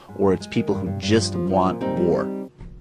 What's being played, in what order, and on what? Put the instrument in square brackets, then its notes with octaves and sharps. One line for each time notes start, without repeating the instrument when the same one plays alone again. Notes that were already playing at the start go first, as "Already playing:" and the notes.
[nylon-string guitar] G#2
G#3
G#3
D#3
G2
G2
G2
F3
F3
F3
A#2
G3 C4 D#4
G3
G3